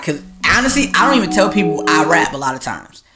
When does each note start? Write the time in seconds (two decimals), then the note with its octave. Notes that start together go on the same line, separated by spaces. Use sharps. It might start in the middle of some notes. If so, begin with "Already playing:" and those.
0.12 F#3
0.40 B3
0.69 F#3
0.99 D#4
1.27 F#5
1.56 G#4
1.84 D#4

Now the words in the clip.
Cause honestly, I don't even tell people I rap a lot of times.